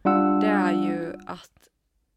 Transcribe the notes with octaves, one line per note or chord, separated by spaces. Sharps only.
G3 D4 F4 F#5 E6